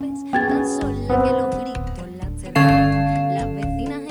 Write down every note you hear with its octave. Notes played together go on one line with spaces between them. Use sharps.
C#4
B3 F#4 G#4 G5 G#6 A6
B3 C#4
B3 C4
D3 C#4 A4 F5 C7 E7